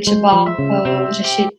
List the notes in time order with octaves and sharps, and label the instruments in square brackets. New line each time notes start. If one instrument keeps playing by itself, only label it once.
[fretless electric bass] G#3 [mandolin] C5
[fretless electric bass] F3
[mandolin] E5
[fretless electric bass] C#3
[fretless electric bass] C3 [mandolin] C4
[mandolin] G4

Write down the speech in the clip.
třeba uh, řešit